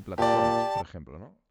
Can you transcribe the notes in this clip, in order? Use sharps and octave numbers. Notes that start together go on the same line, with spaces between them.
A#2 G4 D5 A5